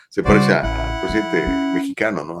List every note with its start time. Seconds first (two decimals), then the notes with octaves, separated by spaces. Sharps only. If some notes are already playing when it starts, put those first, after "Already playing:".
0.25 C#3 G3 F#4 C5 D5
0.63 A1 E4 F#5
1.09 F3
1.47 C#4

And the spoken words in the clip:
Se parece al presidente mexicano, ¿no?